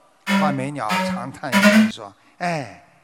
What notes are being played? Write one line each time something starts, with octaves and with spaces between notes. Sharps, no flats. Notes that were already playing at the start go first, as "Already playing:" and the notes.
G3
F#3
G3
G#3
A3